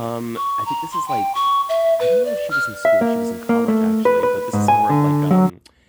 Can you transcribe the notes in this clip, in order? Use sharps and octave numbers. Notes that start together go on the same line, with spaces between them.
C#6
A#5
C6
G5
C#6
E5
B4
D5
F6
E5
A#3
A#3
A3
B4
B4
G#2
G#5
D3
F#3